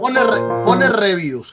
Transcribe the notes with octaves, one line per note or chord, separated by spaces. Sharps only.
A#3 C5
A#2
A#2
F#3